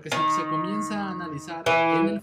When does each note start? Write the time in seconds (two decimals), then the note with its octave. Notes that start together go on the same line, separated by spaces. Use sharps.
0.12 D#3
1.66 E3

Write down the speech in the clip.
que si se comienza a analizar en el